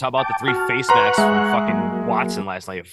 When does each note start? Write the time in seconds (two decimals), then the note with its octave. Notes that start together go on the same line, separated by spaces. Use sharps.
0.18 G5 A5 D6
0.48 F#4 A5 F6
0.89 B4 F#5 A#5 C6 C#6 F#6
1.18 G#3 E5 A#5
1.68 F#3 A#3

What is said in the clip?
How about the three face masks from fucking Watson last night?